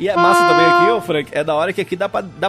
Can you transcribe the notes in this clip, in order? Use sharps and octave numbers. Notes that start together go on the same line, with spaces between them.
F4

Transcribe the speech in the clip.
E é massa também aqui, ô Frank, é da hora que aqui dá pra, dá